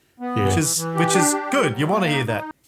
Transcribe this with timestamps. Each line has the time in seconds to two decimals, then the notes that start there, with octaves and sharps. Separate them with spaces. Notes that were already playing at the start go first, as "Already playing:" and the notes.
0.20 B3
0.39 E3
0.58 E3
0.76 E3
0.95 G4
1.14 D4
1.32 G4
1.51 G3
1.70 F#3
1.88 A#3
2.07 D#4
2.26 D#4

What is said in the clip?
yeah. Which is which is good. You want to hear that.